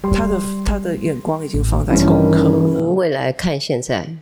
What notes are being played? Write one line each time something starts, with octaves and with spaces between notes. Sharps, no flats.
G3 C6
A1
G2 E3 C#4 E4